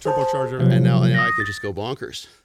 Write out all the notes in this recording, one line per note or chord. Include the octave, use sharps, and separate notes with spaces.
G#4 C5 A5
C3 F3 F#3
D#6 A#6
A6